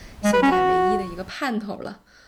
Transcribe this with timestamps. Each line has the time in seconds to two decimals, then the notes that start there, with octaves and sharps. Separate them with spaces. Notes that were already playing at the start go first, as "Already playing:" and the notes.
0.24 G#3
0.33 B4
0.43 C#4
0.52 F#4